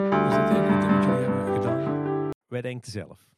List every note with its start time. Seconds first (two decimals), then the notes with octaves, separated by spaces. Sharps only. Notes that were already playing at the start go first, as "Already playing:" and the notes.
Already playing: G3
0.12 D2
0.31 D2
0.51 G3
0.69 G2
0.89 G2
1.08 B3
1.28 G2
1.47 G4
1.67 E4
1.86 D3
2.06 G4